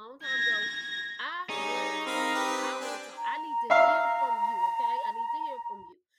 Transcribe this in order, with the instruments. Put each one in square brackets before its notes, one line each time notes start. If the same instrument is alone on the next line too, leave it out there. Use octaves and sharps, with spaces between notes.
[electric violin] G#6 A#6
[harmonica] G3 C#5 [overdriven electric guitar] D#4 [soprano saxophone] G#4
[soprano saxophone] C4 [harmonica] A#4 F5 B5
[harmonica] G4 B4
D4 G5 G#5
[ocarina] A#5
[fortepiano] E5 F5 [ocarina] A#5